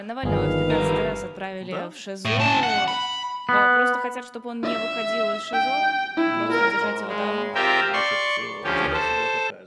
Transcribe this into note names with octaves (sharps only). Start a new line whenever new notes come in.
G1 D#3 F3 G#4 B4 F5
G3 A#4
A2
C#4 A5
F#5
B5
B3
E5
G5
E4
A#4
G#3
C4 F4 G4 A#4 E5 G5
D5 C6 C#6
D2 F3 C#4 G4
A4 C5